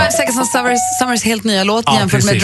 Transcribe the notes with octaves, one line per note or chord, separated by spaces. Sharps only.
E5
E5
A#5
A#5
G#5
F#5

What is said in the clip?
Five Seconds of Summers, Summers helt nya låt Ja, jämfört med precis.